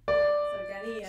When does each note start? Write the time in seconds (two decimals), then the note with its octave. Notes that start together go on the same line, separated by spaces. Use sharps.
0.08 D5